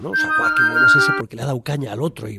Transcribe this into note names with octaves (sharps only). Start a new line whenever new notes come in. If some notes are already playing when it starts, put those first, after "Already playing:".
D#4 G6
D#4 D#6
F6
D#4
G6
D4 F6
G4